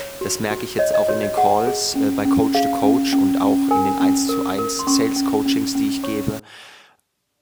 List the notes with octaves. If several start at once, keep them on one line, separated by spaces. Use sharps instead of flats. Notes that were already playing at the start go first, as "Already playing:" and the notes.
Already playing: C#5
F#4
F#4
C#5 D#5
D#5
F#4 C#5
D#5
G#4 F#5
G#4
C#4
C#4
G#4 F5
C#4
C#4
C#4
A#4 G#5
C#4
A#4
A#4
C6
C#4 C#6
C#4
C#4
C#4
C#5 C#6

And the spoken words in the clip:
das merke ich jetzt auch in den Calls äh, bei Coach to Coach und auch in den 1 zu 1 Sales Coachings, die ich gebe.